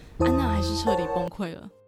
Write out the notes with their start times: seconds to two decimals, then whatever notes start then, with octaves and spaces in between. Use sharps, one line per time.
0.20 E2 E4 C5 A5 D#6
0.87 A#4 C5 C#5 F#5 A5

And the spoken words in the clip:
安娜还是彻底崩溃了。